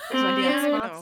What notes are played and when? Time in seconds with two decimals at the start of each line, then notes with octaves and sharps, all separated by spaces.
0.11 C4
0.49 D4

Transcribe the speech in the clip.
weil die Ja, halt smart genau.